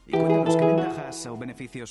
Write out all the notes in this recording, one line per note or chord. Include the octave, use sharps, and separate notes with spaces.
E3 G4
G#4
E3 A4
G#4
F#4